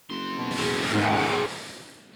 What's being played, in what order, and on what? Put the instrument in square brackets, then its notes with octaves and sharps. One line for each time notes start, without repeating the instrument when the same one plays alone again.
[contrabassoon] F#1 [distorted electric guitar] F2 C6
[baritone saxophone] B2
[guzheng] E2 A2 A#5 [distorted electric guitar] C4 C#4
[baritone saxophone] D#3 [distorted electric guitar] C4 B4
[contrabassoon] C#2 [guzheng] G#2 A3 [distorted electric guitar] B2 F#5
[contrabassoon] B1 [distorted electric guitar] A#3 F4 [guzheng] B3 G#4